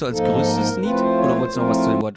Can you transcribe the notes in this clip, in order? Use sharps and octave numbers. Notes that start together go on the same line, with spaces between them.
G#2 F3 A#3 D#4 A4
A#4
A2 F3 A3 C4 F4 B4
C5
C#5
B4
C5
A2 F3 A3 C4 F4 A#4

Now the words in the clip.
du als größtes Need oder wolltest du noch was zu den Wide